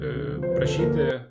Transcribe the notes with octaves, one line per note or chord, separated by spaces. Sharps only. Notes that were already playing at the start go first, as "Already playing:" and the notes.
Already playing: D2
C3
F3
C5
B4
D2
A4
A#3 A#4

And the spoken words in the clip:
prašyti,